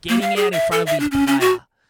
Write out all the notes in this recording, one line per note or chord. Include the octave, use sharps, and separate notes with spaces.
A#3
F5
G#4
E5
A4
E5
D4
C#4
C#4
F#4